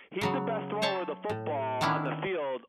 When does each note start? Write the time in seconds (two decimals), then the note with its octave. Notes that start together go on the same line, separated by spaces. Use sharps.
0.21 C#3 F#3 B3
0.82 C5 C#5 E5 A5
1.29 A2
1.81 D#3 B3 C#4 D4 E4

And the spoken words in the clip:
he's the best thrower of the football on the field